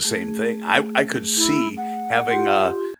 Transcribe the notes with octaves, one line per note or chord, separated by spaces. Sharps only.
A3 G#4
E4
F#5
F4 G4 C6